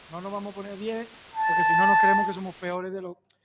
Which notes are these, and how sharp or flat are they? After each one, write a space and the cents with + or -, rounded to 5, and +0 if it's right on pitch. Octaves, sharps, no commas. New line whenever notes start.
A5 -5